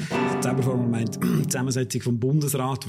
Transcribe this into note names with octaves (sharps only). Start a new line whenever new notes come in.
F#2 C#3 G3 B3 A5 B5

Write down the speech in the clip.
Die Zauberformel meint die Zusammensetzung vom Bundesrat,